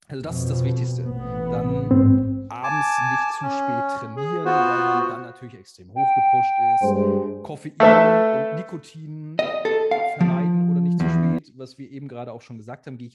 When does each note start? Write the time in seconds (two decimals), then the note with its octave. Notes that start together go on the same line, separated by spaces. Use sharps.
0.22 F2 B2
1.05 A1 B3
1.91 G#2 C4
2.63 G#5 A5 D6
3.42 C#4
4.17 G#4
4.45 B3 F4 F#4 C5
5.96 G5
6.81 G2 G#3 C5
7.80 A3 A4 B4 E5
9.39 D#5
9.65 A4
9.91 F5
10.21 F3
11.00 E2